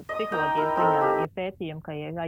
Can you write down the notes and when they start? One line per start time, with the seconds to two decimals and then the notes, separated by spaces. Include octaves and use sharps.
0.09 D#5 D#6
0.32 A#3 D#4 G5 A#5
0.57 E4 A#4
0.76 C4 D#4 A4 A#4
1.01 G4